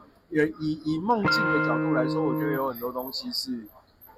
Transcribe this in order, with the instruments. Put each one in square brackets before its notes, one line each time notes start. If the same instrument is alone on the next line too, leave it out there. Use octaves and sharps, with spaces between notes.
[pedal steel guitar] D#3 C5 F6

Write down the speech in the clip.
也以以梦境的角度来说，我觉得有很多东西是